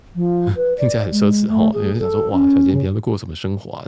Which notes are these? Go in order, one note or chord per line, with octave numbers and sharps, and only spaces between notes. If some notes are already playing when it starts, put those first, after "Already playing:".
F3
B4
D5
G#3
A3
G#4
A4
C#4
C#3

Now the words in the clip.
听起来很奢侈哈，有人想说哇，小杰平常都过什么生活啊？